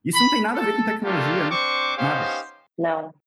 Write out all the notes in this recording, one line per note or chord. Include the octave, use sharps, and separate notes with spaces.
B5
A4
A3 A#3 D4 F4 G4 A4
C4 D4 C5 C#6 D6
B3 C#4 D#4 G4 C5 F5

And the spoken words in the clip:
Isso não tem nada a ver com tecnologia, né? Nada. Não.